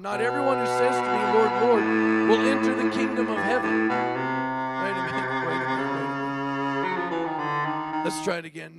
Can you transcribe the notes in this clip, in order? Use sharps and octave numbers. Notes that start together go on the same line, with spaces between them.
B2
A2
G2
A2
B2
C3
C#3
F#3
F3
E3
D#3
D3
D#3
D#3